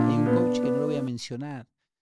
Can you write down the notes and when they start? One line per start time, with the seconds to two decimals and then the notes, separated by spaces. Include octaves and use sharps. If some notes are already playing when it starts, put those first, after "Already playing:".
Already playing: A#2 D4
0.26 B3
0.63 B3